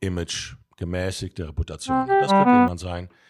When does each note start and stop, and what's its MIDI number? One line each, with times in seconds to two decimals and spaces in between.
1.88 2.01 60
2.08 2.21 67
2.27 2.41 55
2.45 2.64 59